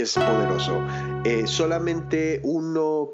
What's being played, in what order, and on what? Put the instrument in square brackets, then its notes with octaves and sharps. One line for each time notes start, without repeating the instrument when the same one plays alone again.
[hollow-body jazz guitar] C#2 E5 [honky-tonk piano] F#4